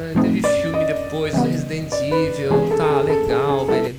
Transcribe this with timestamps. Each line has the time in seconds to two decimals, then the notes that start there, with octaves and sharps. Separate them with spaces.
0.15 A#2 F3 A3 C4 D#4
0.44 D5
0.74 D#5
1.33 C#3 E3 G3 B3
1.92 D5
2.11 B4
2.50 C3 E3 G#3 B3 D4 G#4
2.71 A4
2.83 A4
2.90 G#4
3.10 A4
3.30 G#4
3.49 G#4
3.68 G3 B3 E4 A4